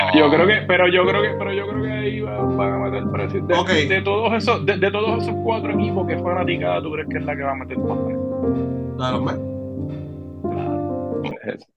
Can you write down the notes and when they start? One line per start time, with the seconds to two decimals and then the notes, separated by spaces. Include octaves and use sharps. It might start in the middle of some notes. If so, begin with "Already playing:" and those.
Already playing: G2 D3
0.36 G2 D3
1.03 G2 D3 A#4
1.16 C5
1.29 A#4
1.71 F2 C3
2.38 F2 C3 G4
3.05 G2 D3
3.71 G2 D3
4.39 G2 D3
5.07 G2 D3 F4
5.62 D4
5.74 G2 D3 F4
6.08 C4
6.41 F2 D3
7.08 F2 D3
7.75 G2 D3 C4
7.84 A#3
7.92 C4
8.31 C4
8.42 F2 C3 A#3
9.09 G2 D3 C4
9.77 F2 D3
10.44 G2 D3 F4
10.67 D4
10.89 C4
11.11 D3 A#3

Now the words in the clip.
yo creo que, pero yo creo que, pero yo creo que ahí va- van a meter presión. De, de todos esos, de, de todos esos cuatro equipos que fanaticada, ¿tú crees que es la que va a meter más? La de los Mets. Claro. Es.